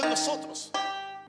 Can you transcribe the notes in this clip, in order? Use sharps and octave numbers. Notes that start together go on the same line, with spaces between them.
D#3
G4